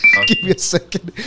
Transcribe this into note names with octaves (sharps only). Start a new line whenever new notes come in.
D7
B6
F7